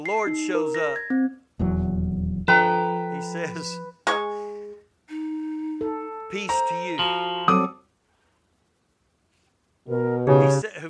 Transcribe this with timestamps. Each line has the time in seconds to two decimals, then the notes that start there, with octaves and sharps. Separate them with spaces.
0.06 C7
0.27 D#4
0.54 A#4
0.75 A#6
0.96 G#6
1.10 C4
1.59 D#1 E2 F#3
2.48 F3 A4 B4 G5 A#5
4.07 G#3 C#6
5.09 D#4
5.81 A4
6.49 C5 A#5
6.99 F3 F#4
7.48 F#3 G3 C4 A4 D6 D#6
9.87 B2 A#4
10.27 C#3 D#4 G4 G#4 C#5